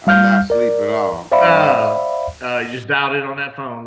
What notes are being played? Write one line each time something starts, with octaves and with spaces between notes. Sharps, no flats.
G3 F5 F6 G6
A#4 D5
C5 D5 E5 F5 B5